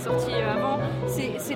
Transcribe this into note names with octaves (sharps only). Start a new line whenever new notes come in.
C2 B4
C#5
B2 G#3
D5
C2 C#5
B4
B2 G#3